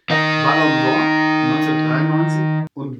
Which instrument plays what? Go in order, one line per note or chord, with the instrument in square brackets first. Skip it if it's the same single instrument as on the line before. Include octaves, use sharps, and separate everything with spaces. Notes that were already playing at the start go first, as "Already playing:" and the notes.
[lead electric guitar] D#3 D#4